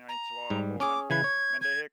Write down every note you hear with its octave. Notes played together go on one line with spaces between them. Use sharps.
A#5
G#2 G3
C#4 G#4 D6
C#3 E3 B4 G#6
C#5
G#6